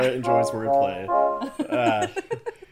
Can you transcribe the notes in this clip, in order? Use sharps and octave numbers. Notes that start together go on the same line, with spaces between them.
G#3 C#4 F4
C#3
G#3 C#4 F4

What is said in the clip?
Tara enjoys wordplay. Uh,